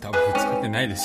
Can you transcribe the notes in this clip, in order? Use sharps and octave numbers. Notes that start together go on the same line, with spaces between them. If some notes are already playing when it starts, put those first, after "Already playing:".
E3 G#4 B4
C#4
E3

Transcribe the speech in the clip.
多分ぶつかってないです。